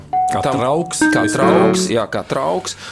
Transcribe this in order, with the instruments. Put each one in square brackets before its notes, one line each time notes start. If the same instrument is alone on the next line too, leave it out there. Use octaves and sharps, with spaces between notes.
[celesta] F#5
[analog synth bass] D#4 [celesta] G6
[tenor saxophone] A2 [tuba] F#3